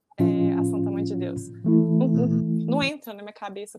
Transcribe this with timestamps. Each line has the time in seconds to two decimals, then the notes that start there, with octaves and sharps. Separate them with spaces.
0.19 A2 F3 C#4 F4
1.64 E3 A3 E4